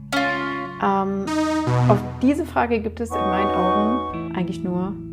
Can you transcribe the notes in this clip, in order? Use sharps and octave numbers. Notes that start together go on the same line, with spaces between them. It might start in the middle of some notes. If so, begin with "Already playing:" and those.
C#4 F4
D#4
B2
B3 C#4 D#4 F#4 D#5 C#6